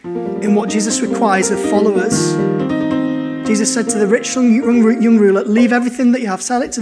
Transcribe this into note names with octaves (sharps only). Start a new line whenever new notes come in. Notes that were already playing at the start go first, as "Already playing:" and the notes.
F3
A#3
G3
G3
A#3
D#4
C4
G3
A#3
C4
A#4
G4
D#4
G3
A#3
D#3
F3
G3
C4
D#4
D#4
C4
C4
A#3
A#4
G4
C5